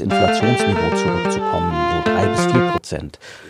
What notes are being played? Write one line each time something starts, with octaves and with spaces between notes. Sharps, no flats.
G3 F5
A3
A3 G4
A3
A3 A#4
G3
F3
G3
A4
F4
A3 F4
A3
F3
F3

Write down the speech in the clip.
Inflationsniveau zurückzukommen, so drei bis vier Prozent?